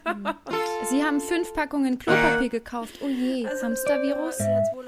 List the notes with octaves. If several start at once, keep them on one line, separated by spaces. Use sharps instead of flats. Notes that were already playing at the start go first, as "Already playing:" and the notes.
F4 A4
A#2 D#3 A#3 D#4 F#5
C5
D5
G#2 E5